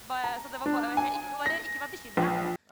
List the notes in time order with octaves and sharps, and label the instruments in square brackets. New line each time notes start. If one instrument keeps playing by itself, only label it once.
[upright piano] A#5
D4
G#5
A#6
A#1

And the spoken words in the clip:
Bare, så det var bare, he, ikke, ikke vær bekymra.